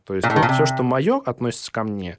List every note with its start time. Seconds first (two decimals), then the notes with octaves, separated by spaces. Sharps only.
0.23 A#2
0.30 A2
0.36 D#3
0.42 A#2
0.49 C3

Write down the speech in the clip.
То есть вот все, что мое, относится ко мне.